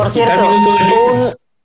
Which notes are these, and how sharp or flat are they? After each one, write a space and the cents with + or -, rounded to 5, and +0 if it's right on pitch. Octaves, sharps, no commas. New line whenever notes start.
A#5 -20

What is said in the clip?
Por cierto, un,